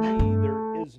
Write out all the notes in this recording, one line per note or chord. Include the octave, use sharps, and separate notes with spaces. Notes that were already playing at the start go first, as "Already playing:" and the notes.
Already playing: A3 A4
G2